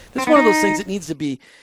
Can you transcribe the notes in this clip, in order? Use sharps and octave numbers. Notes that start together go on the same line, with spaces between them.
C4
B3
D#4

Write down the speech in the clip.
This is one of those things that needs to be